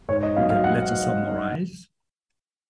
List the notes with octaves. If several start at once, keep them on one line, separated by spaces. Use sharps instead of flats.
G#2 C#5
D#5
F#3 B3 F5
F5
F#5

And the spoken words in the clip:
Okay, let's summarize.